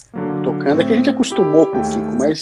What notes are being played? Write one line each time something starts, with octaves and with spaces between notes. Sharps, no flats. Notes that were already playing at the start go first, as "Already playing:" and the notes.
D3 F#3 A#3
A2 C4
E4 G4
D#2 G#3 A3 G5